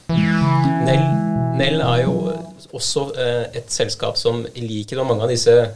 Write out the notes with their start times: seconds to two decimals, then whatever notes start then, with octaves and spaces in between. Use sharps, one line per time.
0.09 E3
0.17 G#3
0.41 C#3
0.65 C#4
0.89 C#3
1.12 G#3
1.36 B2
1.59 C#4
1.83 B2
2.07 F#3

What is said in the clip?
Mm. Nell, Nell er jo også eh, et selskap som i likhet med mange av disse